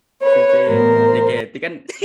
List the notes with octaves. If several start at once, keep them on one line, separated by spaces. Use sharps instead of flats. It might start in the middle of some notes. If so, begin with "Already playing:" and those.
B4 C#5
A2 E3 G3 B3 A#4 C5